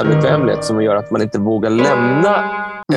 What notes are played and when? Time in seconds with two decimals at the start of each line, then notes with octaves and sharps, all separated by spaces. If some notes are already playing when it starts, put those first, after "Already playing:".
0.02 A1 D#3 F6
0.55 D5
1.79 G3 G#3 B4 C#5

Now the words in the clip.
än bekvämlighet som gör att man inte vågar lämna en